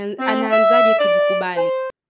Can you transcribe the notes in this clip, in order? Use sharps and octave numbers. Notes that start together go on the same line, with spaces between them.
C4
E5
D5
C5